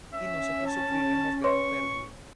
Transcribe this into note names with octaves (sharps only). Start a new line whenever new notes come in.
C#4 E5
A5
B4 C#5 C6 C#6